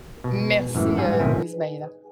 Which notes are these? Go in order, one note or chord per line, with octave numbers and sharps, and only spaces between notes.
B2
F#2 A2 E3
G#2 G3 F#5 G#5
B1 A2 D#3 C4 E4 G#5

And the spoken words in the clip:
Merci, euh, Louise Maïla.